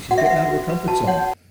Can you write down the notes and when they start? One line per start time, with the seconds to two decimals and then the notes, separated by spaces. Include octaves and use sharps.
0.11 F#4 F#5
0.18 E5
0.26 B4 F#5
0.49 F#4
0.69 B4
0.88 F#4 A5
1.08 C#5 F#5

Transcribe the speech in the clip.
She's getting out of her comfort zone.